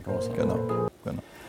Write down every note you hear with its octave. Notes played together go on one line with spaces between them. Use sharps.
A#2 A#4 C5
A#2 A4 B4
F3 G#4 A#4